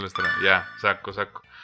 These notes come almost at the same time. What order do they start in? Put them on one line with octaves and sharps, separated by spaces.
D6 F#6 A6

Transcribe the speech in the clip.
la historia. Ya, saco, saco.